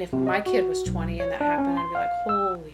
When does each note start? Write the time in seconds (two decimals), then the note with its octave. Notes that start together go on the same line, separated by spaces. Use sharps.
0.13 C3
0.27 D#5
0.46 F#4
0.86 B1
1.20 C#5
1.41 D4
1.58 C#4
1.77 C6
1.95 F5
2.29 E6